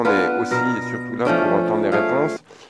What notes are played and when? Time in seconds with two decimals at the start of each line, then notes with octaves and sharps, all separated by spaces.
0.05 B3 D4 F4 B4
0.51 B2 A#4
1.25 F3 A3 C#4 D4
1.92 A3 G#4 F5